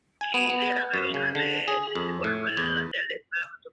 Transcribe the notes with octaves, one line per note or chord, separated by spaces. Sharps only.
G#5
B3
B3
F#2
C#3
D3
G#4
F2
A2
E2